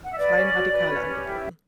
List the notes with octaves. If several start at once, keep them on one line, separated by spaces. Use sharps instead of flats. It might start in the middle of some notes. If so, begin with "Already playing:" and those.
F#5
E5
B4 D5
C#4
F#4
B4
C#4
G4
E4 E5